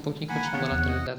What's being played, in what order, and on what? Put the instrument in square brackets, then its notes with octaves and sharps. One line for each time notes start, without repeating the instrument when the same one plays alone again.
[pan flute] A#3 [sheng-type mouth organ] F#5 G#5 B5 [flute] A#5
[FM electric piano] D#3 F5 [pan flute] B3 [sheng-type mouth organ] C#5 [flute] F#6
[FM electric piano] E2
[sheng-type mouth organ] D#5 F#5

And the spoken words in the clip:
pouquinho e continua a lateralidade